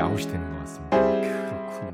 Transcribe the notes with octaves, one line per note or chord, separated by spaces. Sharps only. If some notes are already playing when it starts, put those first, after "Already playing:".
Already playing: E3 G#3 C#4 F#4
G3 C4 E4 G#4 C5